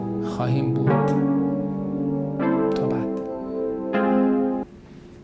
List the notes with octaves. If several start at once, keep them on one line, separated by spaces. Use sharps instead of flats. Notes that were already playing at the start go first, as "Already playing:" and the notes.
Already playing: A#2 G3 B3 E4 G#4
D3 G3 A#3 C#4
G3 C4 E4 A4 C5
G#3 C4 F4 G#4